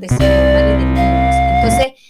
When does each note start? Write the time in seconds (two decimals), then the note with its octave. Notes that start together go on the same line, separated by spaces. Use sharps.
0.11 B2
0.19 C2 C3 D5
0.96 F5
1.63 A2